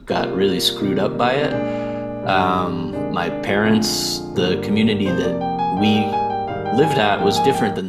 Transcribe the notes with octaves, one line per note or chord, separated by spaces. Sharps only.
C3 G3 A#3 F4
C3 D#3 G3 A#3
C4
A#2 G#3 D4
G2 D3 G3
C3 D#3 G#3 D4
D4
F4
F2 D3 G#3
G2 D3 G3 A#3
F2 C3 F3 A#3 C5
D5
G5
G#5
G#2 G3 A#3 G5
G5
G#5
G5
G#2 D#3 G3 F5
G5
G#5
F5
G#2 F3 A#3 G5
G#5
G5